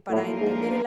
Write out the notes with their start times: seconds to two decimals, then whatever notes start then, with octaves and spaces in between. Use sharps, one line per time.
0.10 A2 F3 A#3 D4 F4 A#4
0.40 G#2